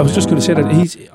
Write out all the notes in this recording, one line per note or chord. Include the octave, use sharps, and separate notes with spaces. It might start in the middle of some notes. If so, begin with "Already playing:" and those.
Already playing: G#2
E3 G3 B3
G#2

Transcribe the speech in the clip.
I was just know. going to say that he's